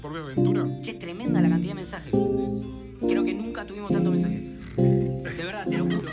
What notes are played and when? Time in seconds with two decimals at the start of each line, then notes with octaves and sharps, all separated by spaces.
0.37 C3 G3 D4 F4
1.25 D3 F3 A#3 D4
2.13 A#2 G#3 C4 G4
3.01 A#3 D4 F4 A#4
3.90 D3 F3 G#3 C4 F4
4.78 C3 G3 C4 F4
5.66 D3 F3 G#3 C4 F4